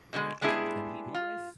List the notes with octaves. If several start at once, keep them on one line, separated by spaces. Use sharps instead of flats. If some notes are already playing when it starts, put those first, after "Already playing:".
B2 D3 F3 G#3
G3 G#3 B3 D4 E4 G#4
F4